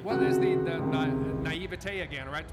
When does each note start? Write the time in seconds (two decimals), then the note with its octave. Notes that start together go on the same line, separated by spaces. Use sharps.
0.10 C#2 C3 D#3 G#3 F#4
0.78 C#2 C3 D#3 G#3